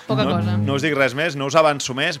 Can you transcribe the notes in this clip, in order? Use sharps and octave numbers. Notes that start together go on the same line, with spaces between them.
C3
F#2
G#2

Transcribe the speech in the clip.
Poca no, cosa. No us dic res més, no us avanço més.